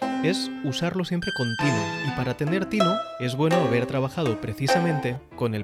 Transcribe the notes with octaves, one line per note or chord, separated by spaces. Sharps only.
C4
G6
E3 G#4 A5
B3
E4
E5
C4 G4 C#5
D#4
D3 C4 G5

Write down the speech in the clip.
es usarlo siempre continuo y para tener tino es bueno haber trabajado precisamente con el